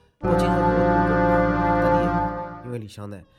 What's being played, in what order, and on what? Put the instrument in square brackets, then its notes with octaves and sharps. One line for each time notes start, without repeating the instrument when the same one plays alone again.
[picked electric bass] A1 F#3 [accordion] F3 [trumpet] D4